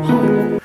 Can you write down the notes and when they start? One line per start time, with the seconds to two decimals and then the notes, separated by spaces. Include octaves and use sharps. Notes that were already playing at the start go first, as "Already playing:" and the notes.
Already playing: D#3
0.09 B3
0.23 G#3
0.38 G#3